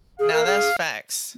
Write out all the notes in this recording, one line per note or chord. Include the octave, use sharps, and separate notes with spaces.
G#4 F5
A#4
G#4